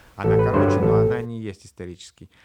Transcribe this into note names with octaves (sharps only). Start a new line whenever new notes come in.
A1 A4
B4
G2 D3 F#3 C5
B4
A1 A4